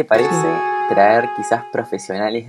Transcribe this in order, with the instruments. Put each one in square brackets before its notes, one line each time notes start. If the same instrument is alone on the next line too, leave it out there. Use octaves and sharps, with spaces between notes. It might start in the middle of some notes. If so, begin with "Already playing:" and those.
[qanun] F#4 A4 [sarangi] G#4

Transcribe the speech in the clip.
Sí. parece traer quizás profesionales